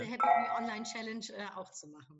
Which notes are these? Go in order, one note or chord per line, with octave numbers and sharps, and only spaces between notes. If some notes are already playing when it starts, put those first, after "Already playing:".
F5 F#5 G#5 E6